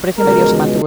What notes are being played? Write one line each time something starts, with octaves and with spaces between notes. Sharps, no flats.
C#2 B2 G#3 A#4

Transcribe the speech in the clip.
precio medio se mantuvo